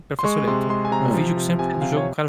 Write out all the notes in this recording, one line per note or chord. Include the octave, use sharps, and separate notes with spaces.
C6
G#3 C#6
C3 C6
G#3 C6
G#5
C3 A#5
F3
C3
C3 G#5
C3 F5
C#5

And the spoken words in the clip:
Professor Layton. Um Ah. vídeo com 100% do jogo, o cara